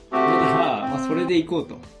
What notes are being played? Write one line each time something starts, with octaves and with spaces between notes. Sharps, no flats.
A3 C4 F#4 G4
C4